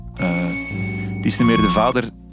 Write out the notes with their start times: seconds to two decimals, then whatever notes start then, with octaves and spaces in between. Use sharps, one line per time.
0.19 C#4 C#7
0.70 G#2 F#3
1.39 F3 C#6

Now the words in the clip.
Uh, het is niet meer de vader